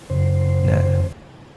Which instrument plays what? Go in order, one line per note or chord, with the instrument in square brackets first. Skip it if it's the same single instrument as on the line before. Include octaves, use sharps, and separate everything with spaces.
[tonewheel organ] F#2 C#3 C5